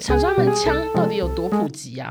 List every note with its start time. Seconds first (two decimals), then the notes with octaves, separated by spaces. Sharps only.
0.09 C#2 G#4
0.28 G4
0.38 B2 G3
0.47 G#4
0.67 C2 A4
0.94 C3 F3 G#3
1.23 C2
1.52 G#3